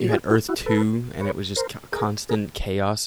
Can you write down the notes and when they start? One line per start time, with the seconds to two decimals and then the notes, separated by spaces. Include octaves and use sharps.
0.09 G#4
0.13 F4 G4
0.30 E4 F#4
0.49 E4 F#4
0.66 A4 B4
1.21 B4 C#5
1.56 A#4 C5
1.92 G#4 A#4
2.29 G#4 A#4